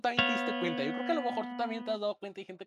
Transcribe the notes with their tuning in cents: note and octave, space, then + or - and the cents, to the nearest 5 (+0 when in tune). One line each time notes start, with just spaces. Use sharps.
B3 -10 C#5 -25 F5 +0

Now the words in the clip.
también te diste cuenta. Yo creo que a lo mejor tú también te has dado cuenta. Hay gente